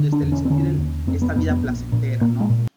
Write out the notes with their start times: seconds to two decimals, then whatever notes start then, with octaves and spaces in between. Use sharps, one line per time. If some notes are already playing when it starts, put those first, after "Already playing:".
Already playing: D3
0.12 D4
0.22 E1
0.32 C#4
0.45 C4
0.50 D3 C#4
0.78 D#2
1.07 F1 C4
1.22 B3
1.36 F1 B3
1.50 B3
1.64 A#1
1.92 A#2
2.21 A#2 A#3
2.41 G#3
2.50 A#2